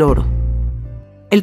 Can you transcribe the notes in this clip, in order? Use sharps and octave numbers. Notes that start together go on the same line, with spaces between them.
A#1 A#2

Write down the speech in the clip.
oro. El